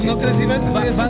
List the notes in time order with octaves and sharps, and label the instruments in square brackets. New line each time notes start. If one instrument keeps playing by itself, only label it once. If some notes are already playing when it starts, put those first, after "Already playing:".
Already playing: [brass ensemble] G#1 G#2 F3
A#3
D#2 D#3 B3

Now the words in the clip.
¿no crees, Iván? Va-